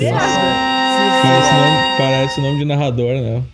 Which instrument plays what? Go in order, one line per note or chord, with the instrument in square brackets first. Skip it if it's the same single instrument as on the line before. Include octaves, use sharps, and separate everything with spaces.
[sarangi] C4 [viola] A#5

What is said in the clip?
merda. Césaro. Parece nome, parece nome de narrador, né?